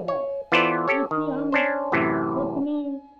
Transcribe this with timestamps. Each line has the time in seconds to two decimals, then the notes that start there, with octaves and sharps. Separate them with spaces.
0.08 C#5
0.52 E3 B3 F4 A4 C5 D5
0.88 G4 A4 C#5
1.11 D#3
1.52 C#4 D4 C5
1.92 F#2 A2 C3 E3